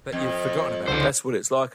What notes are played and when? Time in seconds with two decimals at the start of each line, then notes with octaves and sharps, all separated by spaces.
0.12 F2 D#5
0.88 C#2 D3 D#3 C5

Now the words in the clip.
that you've forgotten about. that's what it's like.